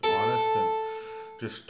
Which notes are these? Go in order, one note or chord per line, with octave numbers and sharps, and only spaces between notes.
A4